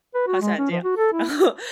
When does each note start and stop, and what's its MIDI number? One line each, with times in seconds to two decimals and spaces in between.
0.15 0.23 71
0.27 0.39 66
0.41 0.53 56
0.58 0.68 61
0.70 0.78 53
0.84 0.95 66
0.97 1.10 69
1.13 1.26 64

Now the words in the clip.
好喜欢这样。然后